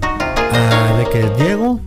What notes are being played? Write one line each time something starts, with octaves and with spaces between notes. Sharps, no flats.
D#4 F#4
C3 F4
A#3 F4 G#4
F3 C5 D#5
D#4 C#5 F5
C3
A#3
F3
D#4